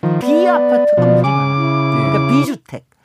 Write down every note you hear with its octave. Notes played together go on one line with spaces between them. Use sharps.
D#3 F3
B3 D5
B2 F3
C#3 G#5 D6
E4